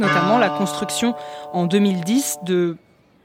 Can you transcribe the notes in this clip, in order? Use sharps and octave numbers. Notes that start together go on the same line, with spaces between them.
D3 C#5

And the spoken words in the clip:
notamment la construction en 2010